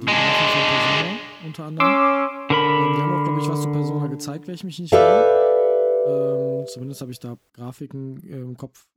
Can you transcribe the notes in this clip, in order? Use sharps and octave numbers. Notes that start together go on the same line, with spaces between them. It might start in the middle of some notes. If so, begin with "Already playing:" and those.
G#3 D4
C#4 C6 D6 E6
D3 A#4 B5
G4 A4 B4 D5 E5 F5